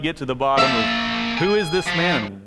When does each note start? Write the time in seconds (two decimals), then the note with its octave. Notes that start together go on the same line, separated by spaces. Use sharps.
0.58 A#3 E5 A5
1.37 G#5
1.87 F3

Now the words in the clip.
get to the bottom of who is this man and